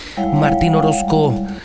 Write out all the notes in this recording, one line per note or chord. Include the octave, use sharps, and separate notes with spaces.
G3 G#3 E4 C#5 F5 F#5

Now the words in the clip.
Martín Orozco